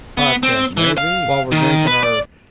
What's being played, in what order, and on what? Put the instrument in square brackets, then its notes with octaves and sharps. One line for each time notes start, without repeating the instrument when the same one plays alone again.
[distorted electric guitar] B3
C4
E3
F5
D#3
B4
D5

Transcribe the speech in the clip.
podcast. Maybe. While we're drinking our,